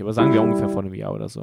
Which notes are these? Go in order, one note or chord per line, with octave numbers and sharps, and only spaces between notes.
G3 E4
G3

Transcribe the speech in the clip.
Aber sagen wir ungefähr vor einem Jahr oder so.